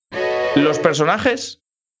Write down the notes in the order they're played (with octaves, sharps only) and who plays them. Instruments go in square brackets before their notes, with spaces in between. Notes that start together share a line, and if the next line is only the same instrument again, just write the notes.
[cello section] F#4 A4 B4 C#5 D#5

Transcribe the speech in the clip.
Los personajes